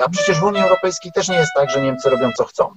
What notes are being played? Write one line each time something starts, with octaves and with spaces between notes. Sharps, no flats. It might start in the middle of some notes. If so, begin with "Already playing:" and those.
D5
E5
F#5
E5
E5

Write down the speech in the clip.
A przecież w Unii Europejskiej też nie jest tak, że Niemcy robią co chcą.